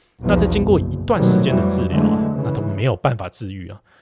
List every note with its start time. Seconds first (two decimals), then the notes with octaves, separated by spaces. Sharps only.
0.23 B1 E2 F3
0.61 F#1
1.15 B2 D#3 F#3 G3 A3 C4
1.47 F2 E3 F#3 G3
1.89 D3 E3 F#3 G#3 A3
2.29 C#3 E3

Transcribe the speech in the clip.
那在经过一段时间的治疗啊，那都没有办法治愈啊，